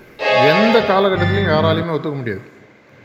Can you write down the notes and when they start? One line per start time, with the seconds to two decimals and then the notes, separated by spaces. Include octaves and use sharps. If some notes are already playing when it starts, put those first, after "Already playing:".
0.21 G#4 A4 C5 C#5 D#5 E5
1.12 G1 F3 G4 A6
1.48 G#2 C#3